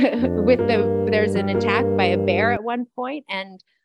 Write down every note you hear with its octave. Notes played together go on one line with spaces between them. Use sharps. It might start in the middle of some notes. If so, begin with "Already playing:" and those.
Already playing: D4
F2
G2 A#3
G3
A#3
G2